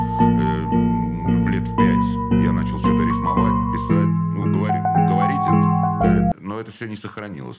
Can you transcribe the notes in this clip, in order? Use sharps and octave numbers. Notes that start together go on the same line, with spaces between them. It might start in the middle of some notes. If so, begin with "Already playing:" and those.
Already playing: A1 A2 F3 A#3 A5
A1 A2 F3 A#3 A5
A1 A2 F3 A#3
A1 A2 F3 A#3
C2 A#2 F#3 A#3 B5
C2 A#2 F#3 A#3
C2 A#2 F#3 A#3 C6
C#6
B5
C2 A#2 F#3 A#3 C6
G#2 E3 G#3
G#2 E3 G#3
F#5
F#5
G#2 E3 G#3 G5
C#6
G#2 E3 G#3 C6
F#5
A#1 G#2 F3 G#3 F5